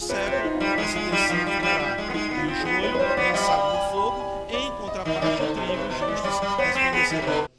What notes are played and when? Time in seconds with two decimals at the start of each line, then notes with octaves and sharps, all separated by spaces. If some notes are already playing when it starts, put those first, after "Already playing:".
Already playing: F4 G#4
0.09 C3 B4
0.26 C3
0.32 C5
0.44 D#4
0.55 F4
0.60 G3
0.78 G#3 D#4
0.95 G#3 F4
1.12 G3 D#4
1.29 F3 F4
1.47 G3
1.60 F3
1.63 G3
1.80 G3
1.98 G#3
2.10 B3
2.14 G#3 D#4
2.31 B3
2.37 F4
2.48 C4
2.60 G#4
2.65 B3
2.83 G#3 B4
2.94 G#3 B4
2.99 G3 C5
3.09 C5
3.17 B3 D5
3.29 F5
3.34 G3 D#5
3.46 G5
3.51 F5
3.74 G#5
3.97 B5
4.19 G#5
4.53 D5
4.88 D#5
5.05 D#3 D#5
5.17 D#5
5.22 D#3 D5
5.38 D3 C5
5.56 B2 G#4
5.69 C5
5.74 C3
5.79 B4
5.90 B2
6.02 D5
6.08 G#3
6.24 G3 D5
6.42 G3
6.58 B3 C5
6.75 C4
6.92 B3 G#4
7.10 D#3
7.22 C3
7.27 D3 B4